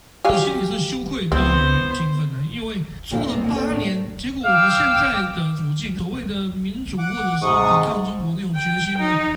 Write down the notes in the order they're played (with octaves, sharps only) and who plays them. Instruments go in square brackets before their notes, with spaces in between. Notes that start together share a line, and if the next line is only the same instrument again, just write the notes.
[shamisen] F#3 F5 G#5 [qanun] G4
[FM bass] C#2 [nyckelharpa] B3 C5 [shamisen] C4 E4
[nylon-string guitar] F2 A#2 D3 G3 C4 E4
B3 C4 D#4
D3 A#3 F#5
A4 C5 D5
A2 D#3 D4
[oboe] F5 [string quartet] G5 D6 E6
[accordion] F#5 D6
[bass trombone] G#2 [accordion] C3 C#6 D#6
[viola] G5
D#4